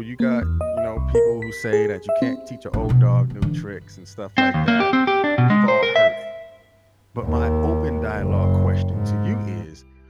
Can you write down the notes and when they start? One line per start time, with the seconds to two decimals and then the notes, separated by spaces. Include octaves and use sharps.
0.20 A#3
0.42 E2
0.61 D#5
0.77 E5
0.97 C2
1.15 A#4
1.42 B6
1.73 G#4
2.09 E5
2.22 C4
2.74 A#1
2.89 B2 F3
3.30 C4
3.42 D3 E3
4.38 C4
4.54 D#2
4.68 A#3
4.80 G4
4.93 C4
5.07 G4
5.24 D4
5.38 B2
5.50 G#3
5.68 C5
5.83 A#4
5.96 E5
7.24 D#2
8.16 F#1
8.92 G#2